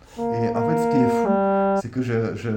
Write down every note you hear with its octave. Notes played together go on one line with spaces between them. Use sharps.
A#3
A#3
G3